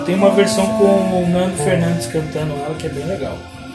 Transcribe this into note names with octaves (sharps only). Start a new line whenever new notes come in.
A3
D3
C3
A#2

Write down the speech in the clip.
Tem uma versão com o Nando Fernandes cantando ela que é bem legal.